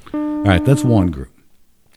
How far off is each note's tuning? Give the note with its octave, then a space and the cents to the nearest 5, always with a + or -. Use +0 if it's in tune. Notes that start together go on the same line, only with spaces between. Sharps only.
D4 +40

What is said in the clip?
All right, that's one group.